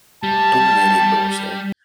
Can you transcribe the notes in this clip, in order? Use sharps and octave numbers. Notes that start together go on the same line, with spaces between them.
G3 A5